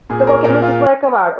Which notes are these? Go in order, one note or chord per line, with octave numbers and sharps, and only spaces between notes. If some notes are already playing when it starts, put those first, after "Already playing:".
A#2 G#4
A#4
A#2 A#4
F4